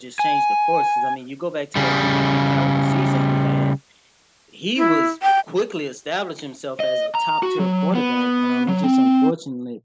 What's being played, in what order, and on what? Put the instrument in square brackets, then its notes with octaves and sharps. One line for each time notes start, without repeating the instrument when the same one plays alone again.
[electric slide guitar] G#5
[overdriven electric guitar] C#3 G3
[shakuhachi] E4
G5
[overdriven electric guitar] D#5
A#5
F#4
F#3
B3
F#3
C4